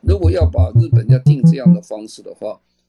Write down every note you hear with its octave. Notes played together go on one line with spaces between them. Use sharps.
E2
F2
E2
F2
A#2
A#2
C3
D3
E3
F3